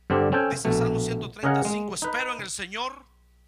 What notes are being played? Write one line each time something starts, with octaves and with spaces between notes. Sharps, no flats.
G2 D3 C4 D4
C4 C#4 A4 G5 G#5
A#1 B2 A3
C#3 C#4 G#4 A#4 D#5 F#5
G#3
D#4 B4